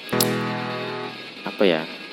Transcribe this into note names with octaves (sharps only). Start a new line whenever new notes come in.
B2 E3 G#3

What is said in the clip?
apa ya